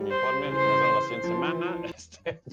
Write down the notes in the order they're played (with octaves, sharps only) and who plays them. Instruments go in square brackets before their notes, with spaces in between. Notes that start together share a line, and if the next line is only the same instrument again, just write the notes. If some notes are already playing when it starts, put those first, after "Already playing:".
Already playing: [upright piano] G3
[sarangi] C5
[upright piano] C#3
[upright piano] E3 [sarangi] C5
[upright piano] F3
E3